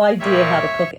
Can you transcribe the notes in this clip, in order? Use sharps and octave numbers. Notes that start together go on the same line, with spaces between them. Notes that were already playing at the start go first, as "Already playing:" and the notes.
A#2 G3 A#3 C#5 E5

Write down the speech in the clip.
idea how to cook